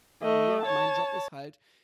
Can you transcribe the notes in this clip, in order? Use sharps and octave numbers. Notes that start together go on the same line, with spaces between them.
A3 D#5
C#5 A5